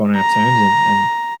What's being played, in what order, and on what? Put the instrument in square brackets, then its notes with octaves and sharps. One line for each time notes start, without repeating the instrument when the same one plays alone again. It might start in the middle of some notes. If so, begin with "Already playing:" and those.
[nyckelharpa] A#5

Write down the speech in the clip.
on our terms and and